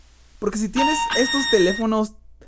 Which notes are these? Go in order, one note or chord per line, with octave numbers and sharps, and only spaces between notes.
A#5
A#6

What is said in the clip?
Porque si tienes estos teléfonos